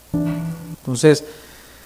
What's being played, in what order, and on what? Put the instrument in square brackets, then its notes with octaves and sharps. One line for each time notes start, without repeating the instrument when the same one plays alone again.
[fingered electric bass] E3 [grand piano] D4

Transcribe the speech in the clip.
Entonces,